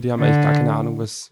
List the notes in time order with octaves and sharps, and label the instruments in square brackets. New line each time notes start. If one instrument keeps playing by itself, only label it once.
[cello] D3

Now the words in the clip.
die haben eigentlich gar keine Ahnung, was,